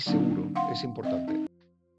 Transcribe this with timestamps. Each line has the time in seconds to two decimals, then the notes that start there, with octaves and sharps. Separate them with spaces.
0.06 D3 F#3 A#3 C4 D4 D#4
0.56 F5 F#5 C6
1.03 C4 D#5 E5
1.28 D#4